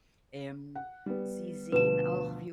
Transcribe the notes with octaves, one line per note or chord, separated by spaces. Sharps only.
F#5
G3 B3
D2 B2 F3 B4 E7